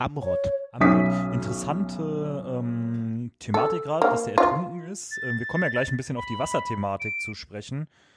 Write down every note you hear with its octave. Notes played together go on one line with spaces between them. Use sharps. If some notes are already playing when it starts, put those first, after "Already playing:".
C#5
B1 C#4 E5 D#6 B6
A4
A#3
F4
A6
B5
D7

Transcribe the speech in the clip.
Amrod. Amrod. Interessante ähm, Thematik gerade, dass der ertrunken ist. Ähm, wir kommen ja gleich ein bisschen auf die Wasserthematik zu sprechen.